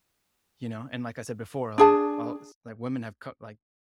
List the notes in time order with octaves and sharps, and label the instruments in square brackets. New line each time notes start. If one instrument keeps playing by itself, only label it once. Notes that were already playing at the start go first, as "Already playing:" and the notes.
[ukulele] D4 G#4 A5